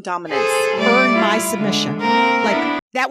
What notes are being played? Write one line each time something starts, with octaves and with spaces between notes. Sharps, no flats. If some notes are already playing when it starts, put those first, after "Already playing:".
G#4 A4 C5
G3 A3 D5
E4 F4
D3 G#3
A#3 C4 A#4
B3 D4 E4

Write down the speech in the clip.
dominance? Earn my submission. Like that